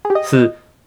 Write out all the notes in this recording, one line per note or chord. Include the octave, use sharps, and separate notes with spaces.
G#4
G4
D#5